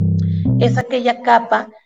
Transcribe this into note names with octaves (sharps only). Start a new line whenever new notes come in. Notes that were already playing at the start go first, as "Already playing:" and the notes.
Already playing: G2 E3 G3
B2 G3 C4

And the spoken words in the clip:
es aquella capa